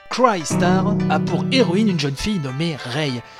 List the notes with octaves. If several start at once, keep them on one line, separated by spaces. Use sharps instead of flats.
A#2 D#3 F#3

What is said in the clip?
Crystar a pour héroïne une jeune fille nommée Rei,